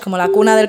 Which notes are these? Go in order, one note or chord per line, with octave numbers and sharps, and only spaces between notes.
G4